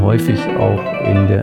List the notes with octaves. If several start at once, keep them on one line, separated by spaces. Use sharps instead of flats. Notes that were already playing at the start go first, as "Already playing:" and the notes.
Already playing: E3
B3
C2 C4
D4
F#3 F#4
C2 E5
C2 C5
E5
B1 D5
E5
B3 D5